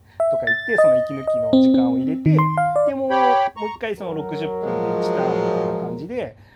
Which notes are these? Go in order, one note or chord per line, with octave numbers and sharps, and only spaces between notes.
E5
A6
D#5
D#5
C4
C4
D#3
C6
F5
D5
G4 C#5 G5 B5
A#5 C#6
F#3 A#4
F3 G#3